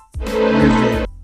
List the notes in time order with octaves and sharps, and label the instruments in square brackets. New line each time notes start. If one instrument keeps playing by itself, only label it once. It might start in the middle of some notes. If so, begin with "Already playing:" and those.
[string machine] A3 C#4 D#4 A4 B4 C5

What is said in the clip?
desde